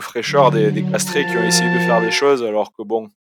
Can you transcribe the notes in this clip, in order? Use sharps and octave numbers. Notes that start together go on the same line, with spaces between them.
D3 F#3
F3 F#4 A#4 F5 A5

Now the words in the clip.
fraîcheur des, des, castrés qui ont essayé de faire des choses, alors que bon,